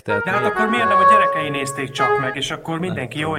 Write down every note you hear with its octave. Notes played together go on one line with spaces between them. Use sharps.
A#4
G#4
F#4
C#5
G#4